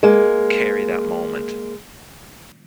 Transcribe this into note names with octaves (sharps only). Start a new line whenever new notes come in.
G#3 A#3